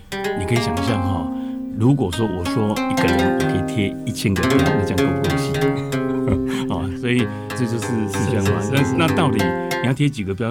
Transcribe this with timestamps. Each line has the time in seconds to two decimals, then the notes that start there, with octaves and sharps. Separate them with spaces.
0.12 G3
0.24 G#3
0.56 A#3
0.77 C#4
0.87 C4
2.13 D#4
2.45 C#4
2.76 C4
2.97 F3
3.08 G3
3.19 F3
3.40 D#3
4.36 A#2
4.43 C3
4.50 C#3
4.59 D#3
4.66 F3
4.98 C#3
5.24 D#3
5.30 C#3
5.54 D#3
5.61 C#3
5.92 C3
7.19 G#2
7.50 G#2
7.82 G2
8.14 G2
8.45 G#2
8.77 F2
9.08 G2
9.39 F3
9.71 F3